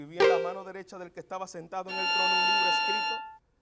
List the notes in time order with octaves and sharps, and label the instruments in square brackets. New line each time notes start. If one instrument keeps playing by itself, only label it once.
[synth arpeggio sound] G4 A#4 C5
[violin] A5 F6